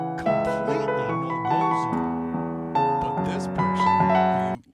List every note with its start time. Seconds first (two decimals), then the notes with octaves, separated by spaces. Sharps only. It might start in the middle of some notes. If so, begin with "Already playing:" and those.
Already playing: C#3 E3 F#5
0.26 C#2 E5
0.47 B4
0.68 C#3 A4
0.88 B4
1.09 E3 C#6
1.30 B5
1.45 F#5
1.50 E3 A5
1.61 C#6
1.71 B5
1.92 E2
2.34 E2
2.75 C#3 A5
3.17 F#2
3.58 F#2 B5
3.80 B5
3.86 A5
4.00 F#2
4.09 E5
4.15 F#5